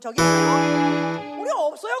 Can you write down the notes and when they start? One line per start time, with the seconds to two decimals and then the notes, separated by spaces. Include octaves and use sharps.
0.18 E3 D4 G#4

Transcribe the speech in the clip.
적 있어요? 우리 없어요,